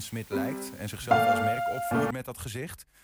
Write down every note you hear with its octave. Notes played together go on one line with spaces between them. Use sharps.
C3 G3
A#2 A3 F5
A#2 A3